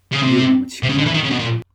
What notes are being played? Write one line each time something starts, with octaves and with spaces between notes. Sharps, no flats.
C#3
C3
C3
C#3
D3
E3
D#3
C#3
B2
A#2